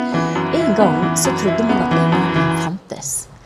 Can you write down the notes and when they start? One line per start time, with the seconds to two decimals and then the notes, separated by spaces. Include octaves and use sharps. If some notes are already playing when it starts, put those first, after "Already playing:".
Already playing: B3 E4
0.14 E3
0.35 F#2
0.59 E4
0.80 B3
1.02 E3
1.25 F#2
1.47 E4
1.69 B3
1.91 E3
2.12 F#2
2.36 E3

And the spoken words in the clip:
En gang så trodde man at enhjørningen fantes.